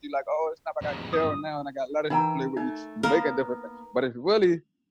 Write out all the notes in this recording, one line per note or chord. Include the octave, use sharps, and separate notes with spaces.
G2 F3
D#6
E3 D#4 A#4 G5 A#5
A3 D#4
A#3 B3 A#4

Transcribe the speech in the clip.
You're like, oh, it's not I got kale now and I got lettuce to play with you. You're making different things. But it's really,